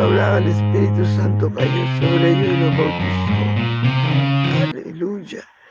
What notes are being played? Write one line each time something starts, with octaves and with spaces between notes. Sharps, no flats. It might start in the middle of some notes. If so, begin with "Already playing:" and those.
Already playing: G#2
C3
C#3
C#3
F2
F#2
G#2
A#2
C3
D#3
C#3
F3
D#3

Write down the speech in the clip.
hablaba, el Espíritu Santo cayó sobre ellos y los bautizó. Aleluya,